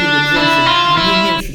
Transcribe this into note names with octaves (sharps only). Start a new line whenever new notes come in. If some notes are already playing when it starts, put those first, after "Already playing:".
Already playing: D4
E4
F4
E4